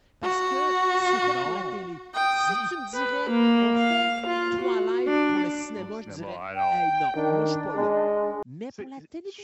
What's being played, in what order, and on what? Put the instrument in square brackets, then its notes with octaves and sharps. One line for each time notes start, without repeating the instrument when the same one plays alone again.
[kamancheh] F#4
G5 D#6
[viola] B4
A#3
F5
F4
F#4
D4
[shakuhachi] G5
[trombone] D#3 [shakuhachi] D4
[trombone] G#3